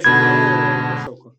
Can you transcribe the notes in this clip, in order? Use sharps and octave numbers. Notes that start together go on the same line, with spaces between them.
G#2 B2 D3 A5 B5 G#6